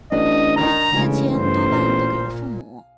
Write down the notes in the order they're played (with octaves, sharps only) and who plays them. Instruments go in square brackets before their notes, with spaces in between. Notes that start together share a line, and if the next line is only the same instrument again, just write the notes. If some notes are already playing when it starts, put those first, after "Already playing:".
[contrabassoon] A1 [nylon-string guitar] D4 [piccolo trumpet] D#5
[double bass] D#3 D#4 [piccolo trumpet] A#5
[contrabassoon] A1 [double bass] C#3 G#3
[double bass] G2 [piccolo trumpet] C5
[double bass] A#2